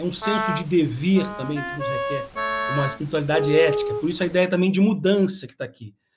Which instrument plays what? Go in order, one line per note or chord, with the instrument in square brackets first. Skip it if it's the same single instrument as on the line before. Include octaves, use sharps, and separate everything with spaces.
[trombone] A3
[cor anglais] G#3
F4
C#5
[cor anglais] A3 [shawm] C#5
[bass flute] G#4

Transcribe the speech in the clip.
É um senso de dever também que nos requer uma espiritualidade ética. Por isso a ideia também de mudança que está aqui.